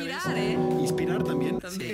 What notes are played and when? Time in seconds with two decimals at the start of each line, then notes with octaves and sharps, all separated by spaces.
0.24 E2 D#3 F#3 B3
0.55 E2 D#3 F#3 B3
0.86 E2 D#3 F#3 B3
1.17 E2 D#3 F#3 B3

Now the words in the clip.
inspirar, vez ¿eh? inspirar también, También.